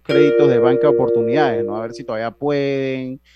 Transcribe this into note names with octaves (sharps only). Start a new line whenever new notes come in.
F4 A#4 D5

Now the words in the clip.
créditos de banca de oportunidades? ¿no? A ver si todavía pueden,